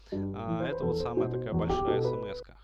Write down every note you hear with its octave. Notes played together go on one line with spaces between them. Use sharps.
G2
E3
C5
B4
E2 A4
C5
B2 C5
E2 F#4
G4
B2 A4
B4